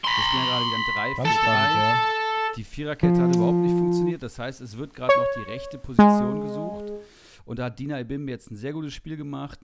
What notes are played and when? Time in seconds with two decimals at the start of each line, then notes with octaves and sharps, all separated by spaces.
0.04 B5 C6
1.25 A4
3.03 F3
5.09 C#5
5.99 G#3